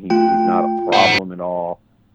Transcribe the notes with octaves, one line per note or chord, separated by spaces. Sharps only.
A3 F4 G5
C5 F#5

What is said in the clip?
He's he's not a problem at all.